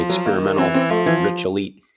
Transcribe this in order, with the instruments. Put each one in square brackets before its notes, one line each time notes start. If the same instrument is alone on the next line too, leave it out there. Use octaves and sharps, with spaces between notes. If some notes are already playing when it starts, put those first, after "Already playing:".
Already playing: [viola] F3
[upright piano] F#3
[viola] D#3 [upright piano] A#3
[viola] E3 [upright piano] C4
[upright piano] C4
[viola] F3 [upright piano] A3
[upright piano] E3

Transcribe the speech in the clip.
experimental rich elite.